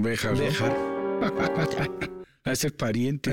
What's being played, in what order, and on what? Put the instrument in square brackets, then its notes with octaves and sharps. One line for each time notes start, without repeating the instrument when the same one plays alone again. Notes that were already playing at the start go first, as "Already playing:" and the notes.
[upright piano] G3
A#3 C#4 G4 C#5
G3
A#3 C#4 G4 C#5
F#3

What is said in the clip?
Béjar, ¿no? Béjar. A ser pariente.